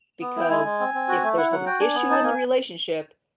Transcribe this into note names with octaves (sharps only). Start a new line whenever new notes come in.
B3
E4 G5
G#3 G#5
G#3
C4
C4
F#4
A3
E4 F#5
F#3 F#5
F#4 G5
D4 G#5
B3
D#4 A5
A#3 G#5